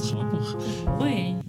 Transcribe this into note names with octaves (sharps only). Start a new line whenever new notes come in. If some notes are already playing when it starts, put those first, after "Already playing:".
Already playing: A2 F3 G#3
G#3
F3
A#2 C#3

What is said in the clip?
grappig. Mooi.